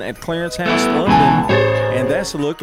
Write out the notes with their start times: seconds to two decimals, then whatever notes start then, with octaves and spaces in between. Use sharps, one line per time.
0.66 A3 B3 E4
1.07 C#2 B2 E3 G#5 A5
1.49 A1 G#4 C5 C#5 A6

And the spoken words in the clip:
at Clarence House, London, and that's a look